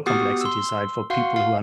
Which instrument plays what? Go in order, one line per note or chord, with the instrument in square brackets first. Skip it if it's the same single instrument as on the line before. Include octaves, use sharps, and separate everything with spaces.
[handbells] B3 F#4 G4 F#5 D#6
C6 E6
F#4 F5 F#5 C6
F5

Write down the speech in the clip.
complexity side for people who are